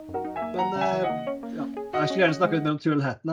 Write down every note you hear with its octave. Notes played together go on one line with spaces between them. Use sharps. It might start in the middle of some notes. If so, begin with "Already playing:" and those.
Already playing: D#4
F#2
F#4 A#4
D#4
E5 G#5
A#3
E3 F#5 A#5
C#3
E5 G#5
E3
D#5 F#5
A#3
C#4
A#3
C#4
G#4
F#4 D#5 F#5
C#4
C#4
G#3